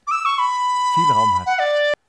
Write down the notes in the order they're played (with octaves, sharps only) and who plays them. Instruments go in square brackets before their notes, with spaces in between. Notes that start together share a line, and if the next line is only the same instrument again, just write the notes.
[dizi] D6
E6
C#6
B5
F#5
D5